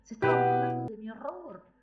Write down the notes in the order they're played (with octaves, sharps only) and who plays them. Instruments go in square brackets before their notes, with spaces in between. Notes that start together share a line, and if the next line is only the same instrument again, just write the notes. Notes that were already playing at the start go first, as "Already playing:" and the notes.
[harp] B2 B3 E4 [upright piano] G4 B4